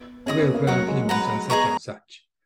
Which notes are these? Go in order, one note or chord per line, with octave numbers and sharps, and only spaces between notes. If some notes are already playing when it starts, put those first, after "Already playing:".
Already playing: B3
C#4 G#4 D#5 A#5 D#6
B3
A#3
F#3 A#4 C#5 F#5
G#3
G#3 B4 F#5 A#5
B3 G#4 D#5 A#5 C#6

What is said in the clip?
welfare payments and such and such.